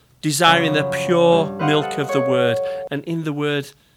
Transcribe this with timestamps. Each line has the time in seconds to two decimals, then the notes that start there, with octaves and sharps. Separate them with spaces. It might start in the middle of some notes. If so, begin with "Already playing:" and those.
0.46 F#2 C#3 F3 F#3 C#4
1.32 G2
1.59 B4 C5 D#5 F5 F#5 C6
1.81 A4 F#5
2.09 C#5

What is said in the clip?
desiring the pure milk of the word. And in the word,